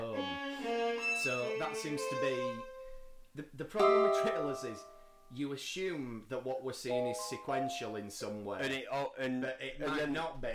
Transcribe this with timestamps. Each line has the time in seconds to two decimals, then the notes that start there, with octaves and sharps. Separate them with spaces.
0.14 C#4
0.61 A#3
1.00 E6
1.43 A3
1.99 C5
3.79 G4 D#5 E5 C6
6.88 B4 D#5 G#5
7.19 C6
7.49 F5
8.20 C5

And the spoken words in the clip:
home. So that seems to be. The, the problem with trailers is you assume that what we're seeing is sequential in some way. And it, oh, and, But it and might then- not be.